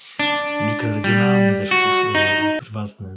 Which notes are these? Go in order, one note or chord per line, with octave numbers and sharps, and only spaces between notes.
D4
G3
F#4
D#4